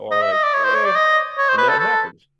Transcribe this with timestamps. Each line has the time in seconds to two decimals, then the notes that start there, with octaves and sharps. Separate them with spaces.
0.11 D#5
0.22 E5
0.32 D#5
0.44 D5
0.53 C#5
0.64 C5
0.75 C#5
0.85 D5
0.96 D#5
1.38 C#5
1.48 C5
1.58 B4
1.69 A4
1.80 A4